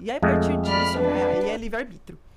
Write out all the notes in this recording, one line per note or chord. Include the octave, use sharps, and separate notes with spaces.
F2 G#3 A3
D5 B5 F6
B3 D4 B4